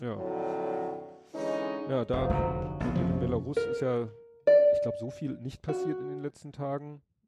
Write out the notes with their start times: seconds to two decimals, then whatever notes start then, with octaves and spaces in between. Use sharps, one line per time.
0.18 F2 A2 D3 F#3
1.34 D3 E3 G#3 C#4 D#4
2.13 F1 G#2 C#3
2.30 F1 F2 B2 D3 F#3
2.80 A#1 B3
2.96 F#2 C3 F3
3.57 A#4
4.47 D5
5.69 F#4